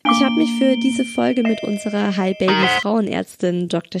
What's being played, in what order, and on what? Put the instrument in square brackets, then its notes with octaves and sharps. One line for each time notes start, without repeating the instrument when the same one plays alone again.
[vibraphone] A#3 [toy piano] D4 F5 D6 [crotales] D7 G7
[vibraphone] D#5 [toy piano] E5 [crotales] C7 E7
[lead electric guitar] D#4 A#4
[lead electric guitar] C5 F#5 [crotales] B6 G7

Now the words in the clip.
Ich habe mich für diese Folge mit unserer High Baby Frauenärztin Dr.